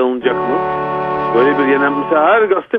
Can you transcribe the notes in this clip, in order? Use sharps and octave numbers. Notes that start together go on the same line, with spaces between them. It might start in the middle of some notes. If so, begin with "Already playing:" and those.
D3 F#3 A3 F#4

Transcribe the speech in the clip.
alınacak mı? Böyle bir yenen mesela her gazete